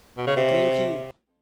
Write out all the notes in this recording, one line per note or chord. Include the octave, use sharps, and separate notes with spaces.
B2
C#3
C3